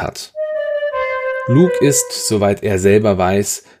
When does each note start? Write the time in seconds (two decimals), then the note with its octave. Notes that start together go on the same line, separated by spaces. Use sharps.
0.36 D#5
0.54 D5
0.73 D5
0.92 C5
1.46 C5
1.64 B4